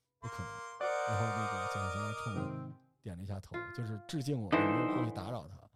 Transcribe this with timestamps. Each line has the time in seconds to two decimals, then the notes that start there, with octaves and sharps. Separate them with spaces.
0.23 A#3 C6
0.81 A#4 C5 D5 D#5 F#5 D6
2.34 G#2 C3 D#3 C4
3.54 F4
4.52 D3 E3 D#4 E4 C5 F#5